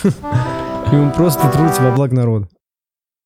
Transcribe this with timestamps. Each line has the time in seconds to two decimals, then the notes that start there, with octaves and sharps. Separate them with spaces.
0.23 D4
0.33 D#4
0.44 C3 E4
0.67 G3
0.92 B3
1.15 G3
1.39 B3 F#4
1.63 G3 G4